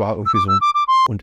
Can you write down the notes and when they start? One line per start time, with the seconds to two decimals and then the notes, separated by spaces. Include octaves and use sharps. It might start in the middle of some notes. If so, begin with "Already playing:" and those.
0.26 E6
0.34 D6
0.48 E6
0.61 D6
0.74 D6
0.88 C6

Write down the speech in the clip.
war irgendwie so und